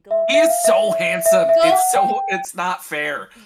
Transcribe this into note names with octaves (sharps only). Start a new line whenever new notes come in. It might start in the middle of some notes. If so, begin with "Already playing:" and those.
E5
E5
F5
E5
E5
E5
F#5
G5